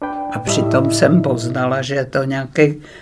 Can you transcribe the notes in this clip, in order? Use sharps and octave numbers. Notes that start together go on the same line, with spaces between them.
D4 B4 G5
A2 G3 E4 D#5 E5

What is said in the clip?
A přitom jsem poznala, že je to nějaký